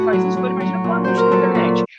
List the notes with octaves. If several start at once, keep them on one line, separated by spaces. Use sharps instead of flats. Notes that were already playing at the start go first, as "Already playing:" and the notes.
Already playing: A2 F#4
F#3
F#3
F#3
A#2
F#3 C5
A#4
F#3 A4
A#2